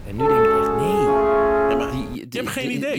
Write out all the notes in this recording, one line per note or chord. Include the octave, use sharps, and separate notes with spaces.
G#3 C#4 F#4 A4
G#4
A3 C#4 F4